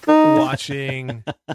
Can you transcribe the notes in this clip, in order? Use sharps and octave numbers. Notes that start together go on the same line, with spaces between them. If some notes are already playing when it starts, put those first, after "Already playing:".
D#4